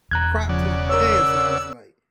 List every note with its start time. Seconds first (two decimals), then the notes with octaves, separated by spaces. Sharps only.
0.11 E1 E2 A#5 F#6 G#6
0.49 C#3 F3 D5 F#5
0.89 A#4 C#5 E6